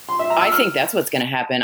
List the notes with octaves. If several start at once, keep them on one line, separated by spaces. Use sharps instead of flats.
C6
E5
A#5
E6
F6